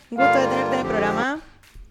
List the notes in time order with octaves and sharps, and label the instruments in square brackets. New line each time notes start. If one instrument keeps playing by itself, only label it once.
[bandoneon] G2 D3 G3 A#3 F4 [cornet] F5
[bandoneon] F2 D3 F3 C4 G4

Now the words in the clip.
Un gusto de tenerte en el programa.